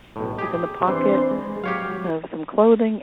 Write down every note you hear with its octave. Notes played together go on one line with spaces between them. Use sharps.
B1 A2
G4 G#4
E3 C4 D4 C5
G#3
F#3 G4 C#5 F5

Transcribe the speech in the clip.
is in the pocket of some clothing.